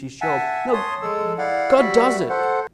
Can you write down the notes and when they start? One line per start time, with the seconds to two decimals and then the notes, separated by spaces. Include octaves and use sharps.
0.21 E5 F#5 G#5 A5
0.73 C#5 A5 C6 D#6
1.02 G#3 A4 E6
1.38 E4 D5 F5 F#5
1.77 G3 F#4 E5
2.29 A4 C5 F#5